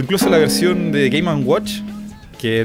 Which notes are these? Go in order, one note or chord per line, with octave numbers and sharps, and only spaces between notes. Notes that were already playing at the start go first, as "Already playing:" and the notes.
G#3 B3 C#4 D#4 A#4 B4